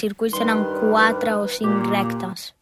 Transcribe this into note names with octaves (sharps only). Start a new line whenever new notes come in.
G2 D#3 G3 B4 C6
A#2 G4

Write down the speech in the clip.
circuits tenen 4 o 5 rectes.